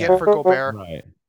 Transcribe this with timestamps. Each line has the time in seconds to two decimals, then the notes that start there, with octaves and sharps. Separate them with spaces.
0.09 F#3
0.27 G#3
0.45 F#3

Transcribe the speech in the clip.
get for Gobert, right.